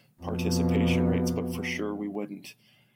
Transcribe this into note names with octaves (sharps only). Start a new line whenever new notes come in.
F2 B2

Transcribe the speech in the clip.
participation rates, but for sure we wouldn't